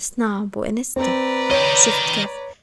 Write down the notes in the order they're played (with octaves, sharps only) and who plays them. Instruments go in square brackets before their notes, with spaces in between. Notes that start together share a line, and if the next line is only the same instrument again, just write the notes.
[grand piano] C4 [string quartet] B4 D5 A#5
[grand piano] C#5 [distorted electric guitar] D#5 G5